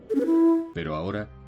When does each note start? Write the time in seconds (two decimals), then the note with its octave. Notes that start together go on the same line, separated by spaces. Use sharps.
0.10 A4
0.15 C#4
0.21 B4
0.26 E4